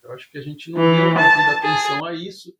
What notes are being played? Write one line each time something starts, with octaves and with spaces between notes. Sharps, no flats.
E3
A5
G#4